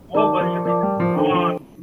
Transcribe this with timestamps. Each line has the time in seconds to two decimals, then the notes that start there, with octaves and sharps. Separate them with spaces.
0.14 D#3 A#4 D5 A5 D6
0.41 F3
0.65 F3 A#4 D5 A5 D6
0.83 G3
1.00 F3
1.16 D#3 D4 A4 C5 D#5 G5
1.34 F3